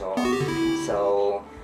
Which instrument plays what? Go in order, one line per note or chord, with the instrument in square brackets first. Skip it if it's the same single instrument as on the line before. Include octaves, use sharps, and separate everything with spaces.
[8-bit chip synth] B3
F#4
G4
D3
E4